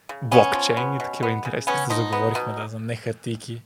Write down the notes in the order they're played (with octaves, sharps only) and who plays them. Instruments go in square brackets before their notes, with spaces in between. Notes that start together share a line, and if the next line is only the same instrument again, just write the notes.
[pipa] C#3
B3 C#4
F3
B3
B2
B3
C#3
B3 C#4
F3 D#4
B3
B2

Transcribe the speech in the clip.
блокчейн и такива интересни. Като заговорихме да, за нехартийки.